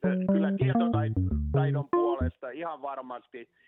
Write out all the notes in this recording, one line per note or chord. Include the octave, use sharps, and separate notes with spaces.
F#3
G3
C3
A#3
A2
F#2
D2
C#3
F4
E2